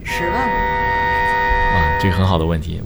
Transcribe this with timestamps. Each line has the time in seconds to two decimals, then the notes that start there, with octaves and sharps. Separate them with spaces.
0.09 D#2 E3 A#3 B3 D#5 A#5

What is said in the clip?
十万个用户是多长时间？啊，这个很好的问题。